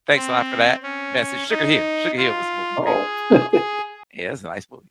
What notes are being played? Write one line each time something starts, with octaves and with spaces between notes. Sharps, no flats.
C4
C#4
D#4
F4
G#4
G#4